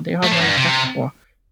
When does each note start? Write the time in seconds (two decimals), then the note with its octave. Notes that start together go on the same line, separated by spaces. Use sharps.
0.24 A3
0.32 A2
0.40 F#2
0.49 G2
0.57 C3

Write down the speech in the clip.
Det har man ju sett på